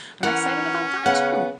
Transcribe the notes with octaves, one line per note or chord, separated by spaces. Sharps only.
E3 C#4 A#4 F#5
C#3 B3 F#5